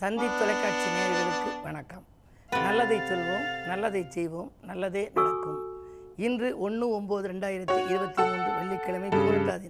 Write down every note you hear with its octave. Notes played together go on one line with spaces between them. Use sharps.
B3 D4
C3 A4 B4 F5 F#5 A6
F#4 A4 G#5 C#6 E6
F#4 C#5
A4 F#5 E6
G2 C#3 A4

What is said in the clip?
தந்தி தொலைக்காட்சி நேயர்களுக்கு வணக்கம். நல்லதை சொல்வோம் நல்லதை செய்வோம் நல்லதே நடக்கும். இன்று ஒன்று ஒம்பது ரெண்டாயிரத்தி இருபத்தி மூன்று வெள்ளிக்கிழமை பூரட்டாதி